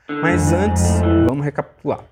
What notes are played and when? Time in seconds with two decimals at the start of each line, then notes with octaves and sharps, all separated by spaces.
0.09 D3
0.28 F2 G#2
0.47 G#2
0.66 F2 G#2
0.85 A3
1.03 E3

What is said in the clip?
Mas antes, vamos recapitular.